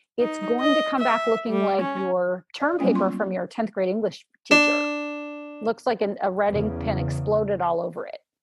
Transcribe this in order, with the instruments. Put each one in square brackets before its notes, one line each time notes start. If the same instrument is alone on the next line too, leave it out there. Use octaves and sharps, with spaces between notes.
[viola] D#4
D#5
E5
G3
C#4
[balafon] D5
F#3 G3 A#3 B3 C#4 F4
F4 C6 C#6
[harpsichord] D4
[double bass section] E2 C#3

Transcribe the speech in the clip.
it's going to come back looking like your term paper from your 10th grade English teacher. Looks like an, a red ink pen exploded all over it.